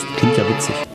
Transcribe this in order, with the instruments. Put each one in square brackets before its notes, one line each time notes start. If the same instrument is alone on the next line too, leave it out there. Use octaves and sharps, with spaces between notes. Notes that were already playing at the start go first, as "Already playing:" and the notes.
Already playing: [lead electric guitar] C#3
[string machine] A4
[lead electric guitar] D3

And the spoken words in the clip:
klingt ja witzig.